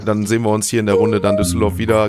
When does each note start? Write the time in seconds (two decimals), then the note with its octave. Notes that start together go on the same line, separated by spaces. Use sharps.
0.92 A#4
1.26 D#5
1.41 F2
1.66 F2
1.88 A#5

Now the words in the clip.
Dann sehen wir uns hier in der Runde dann Düsseldorf wieder.